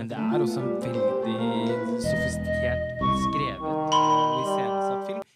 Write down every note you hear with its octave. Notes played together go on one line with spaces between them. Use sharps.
A3
F4
B3
G3
C4
C5
G4
A3
A#3
E4
B4
E1 D#5
D#5
C2 C#6
D#3
B5 C6
G3